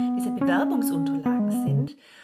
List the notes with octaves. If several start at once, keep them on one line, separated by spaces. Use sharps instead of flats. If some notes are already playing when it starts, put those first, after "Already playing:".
Already playing: B3
C#4
B3
G#3
B3
C#3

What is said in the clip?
diese Bewerbungsunterlagen sind